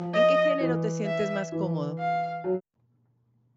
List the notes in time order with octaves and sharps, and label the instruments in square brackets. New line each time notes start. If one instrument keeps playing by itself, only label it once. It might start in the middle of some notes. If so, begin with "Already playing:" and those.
Already playing: [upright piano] F3
[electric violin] D#5
[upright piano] E3
[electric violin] E5
[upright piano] E3
[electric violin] F5
[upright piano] F#3